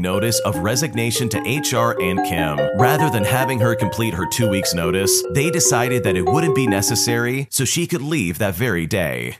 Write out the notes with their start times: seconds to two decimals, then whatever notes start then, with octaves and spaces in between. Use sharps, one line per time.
0.13 C5
0.34 C5
0.54 D4
0.75 D4
0.95 D4
1.15 A4
1.35 D4 C6
1.57 D4
1.77 C5
1.97 G4
2.17 D4 F#5
2.38 D4 E5
2.58 C5 E5
2.79 G4 F#5
2.99 E4 F#5
3.20 C5
3.40 E4
3.60 C5
3.81 E4 D5
4.01 E4
4.22 E4
4.42 C5
4.62 B4 E5
4.83 F#4
5.04 F#4
5.24 B4
5.45 B4
5.65 F#4
5.85 B4
6.06 F#4
6.26 G4 F#5
6.47 G4
6.67 D4
6.88 D4
7.08 D4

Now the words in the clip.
notice of resignation to HR and Kim. Rather than having her complete her two weeks' notice, they decided that it wouldn't be necessary so she could leave that very day.